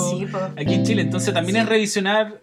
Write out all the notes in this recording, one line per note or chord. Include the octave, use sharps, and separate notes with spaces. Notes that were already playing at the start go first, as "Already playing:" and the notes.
Already playing: D3 G3 A#3
A#2 G3 C4 E4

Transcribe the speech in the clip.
Sí, aquí en Chile. Entonces también Sí. es revisionar